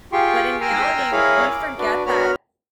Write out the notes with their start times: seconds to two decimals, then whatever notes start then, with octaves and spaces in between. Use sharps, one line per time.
0.12 F4 G4 G#4 G5 C6 C#6
0.61 G5 G#5 A#5 C6 E6 F6
1.12 E4 G#4 A#4 C#5 F5 B5
1.52 D6
1.79 D4 F#4 B4 D5
2.06 B3 F#4 A#4 C#5 B5 F6